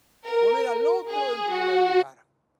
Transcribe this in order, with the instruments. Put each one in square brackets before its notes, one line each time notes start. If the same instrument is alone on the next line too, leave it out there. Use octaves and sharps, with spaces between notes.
[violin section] A#4
G#4
F#4